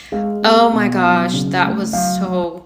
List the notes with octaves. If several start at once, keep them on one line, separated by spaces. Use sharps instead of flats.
G#3 F5
B3
B2
F#3
C#3
A3
F#3 F5
F#3